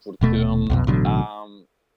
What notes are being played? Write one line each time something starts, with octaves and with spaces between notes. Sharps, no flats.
D#1 B2 A3
B1 F2 B2
A1 B2 D3 F#3